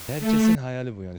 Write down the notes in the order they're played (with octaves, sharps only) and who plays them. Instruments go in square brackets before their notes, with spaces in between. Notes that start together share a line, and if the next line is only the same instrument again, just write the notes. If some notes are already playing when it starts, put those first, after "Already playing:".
[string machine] A3